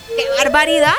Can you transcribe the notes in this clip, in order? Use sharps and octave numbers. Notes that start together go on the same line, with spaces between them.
A#4
C#5
D5
E5
D5